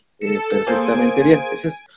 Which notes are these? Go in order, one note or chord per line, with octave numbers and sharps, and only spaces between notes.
A4 C#7 E7
A#3 G#4 C5 G#5 D7